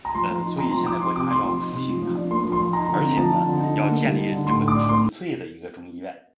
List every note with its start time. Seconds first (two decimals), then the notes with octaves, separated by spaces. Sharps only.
0.05 A#5
0.15 F3 C6
0.29 F3
0.44 D#4
0.58 C4 A#5
0.72 F3 C6
0.86 F3 D6
1.01 D#4 C6
1.16 C3 D6
1.30 C4 C6
1.44 F3 C6
1.59 D#4
1.73 C3
1.88 F3
2.02 F3
2.17 D4
2.31 A#3 C6
2.44 F3
2.52 C6
2.60 F3
2.73 D#4 A#5
2.88 D3
3.02 C4
3.17 F3 A5
3.32 D#4
3.45 D3
3.60 D#4
3.74 D3
3.89 A#3
4.04 G3
4.18 D#4
4.32 D3
4.46 A2 C6
4.60 A2
4.68 D6
4.75 D4
4.89 A3 C6